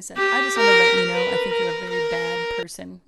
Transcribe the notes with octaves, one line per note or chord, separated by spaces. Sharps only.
G4
A#4
B4
A#4
A#4